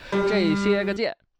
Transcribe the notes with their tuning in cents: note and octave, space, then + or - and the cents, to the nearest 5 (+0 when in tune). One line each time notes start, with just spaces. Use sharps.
G3 +25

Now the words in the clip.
这些个箭。